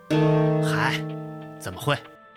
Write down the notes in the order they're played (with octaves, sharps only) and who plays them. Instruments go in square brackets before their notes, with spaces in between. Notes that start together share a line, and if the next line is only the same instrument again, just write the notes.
[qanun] D#3 A3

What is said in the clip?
？”“嗨，怎么会？